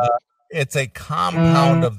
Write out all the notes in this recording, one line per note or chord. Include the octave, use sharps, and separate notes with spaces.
E3